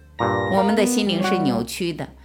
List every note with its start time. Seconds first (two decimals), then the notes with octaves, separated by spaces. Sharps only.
0.19 G2 A#2 A#5 A#6
0.57 A#4 F5
0.78 B3
1.07 G3
1.20 F#4 C#5